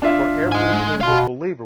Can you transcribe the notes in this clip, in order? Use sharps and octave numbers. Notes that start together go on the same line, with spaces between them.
D4 F4 E5
G#2
D#5 G#5
G#3
B2 F5 C6